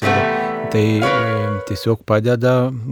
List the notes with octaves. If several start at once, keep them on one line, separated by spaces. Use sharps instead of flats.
C3 E3 G3 A3 B3
A#4 B4 C#5 F5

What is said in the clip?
Ir tai e, tiesiog padeda